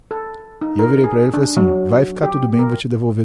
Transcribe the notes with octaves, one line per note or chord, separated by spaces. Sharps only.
A4
D#4
A#4
G#4
D4
F#3
G4
A#4